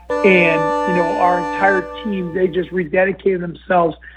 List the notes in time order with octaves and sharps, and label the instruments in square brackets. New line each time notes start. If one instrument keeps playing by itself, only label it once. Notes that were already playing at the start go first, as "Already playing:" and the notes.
[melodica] D4 D5 A5 [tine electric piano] B4